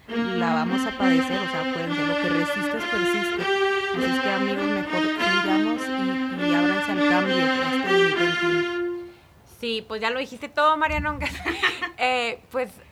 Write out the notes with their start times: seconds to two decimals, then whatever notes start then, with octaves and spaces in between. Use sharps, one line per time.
0.10 A#3
0.70 C4
1.00 C4
1.30 C4
1.90 D4
2.79 F4
3.39 G4
3.98 C4
4.57 D4
4.88 D#4
5.18 F4
5.47 D#4
5.77 C4
6.38 D4
6.96 D4
7.26 C4
7.86 G4
8.16 F4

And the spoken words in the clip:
la vamos a padecer, o sea, acuérdense, lo que resistes persiste. Así es que amigos, mejor fluyamos y, y ábranse al cambio este 2021. Sí, pues ya lo dijiste todo, Mariano. eh, pues